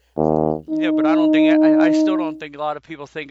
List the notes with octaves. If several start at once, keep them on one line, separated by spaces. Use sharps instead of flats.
D#2
D#4